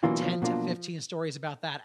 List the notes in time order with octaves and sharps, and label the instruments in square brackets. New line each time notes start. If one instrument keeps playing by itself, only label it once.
[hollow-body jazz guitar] B2 F#3 A#3 D4 F4 [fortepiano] E3
[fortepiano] F3
[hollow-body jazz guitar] B2 F#3 A#3 D4 F4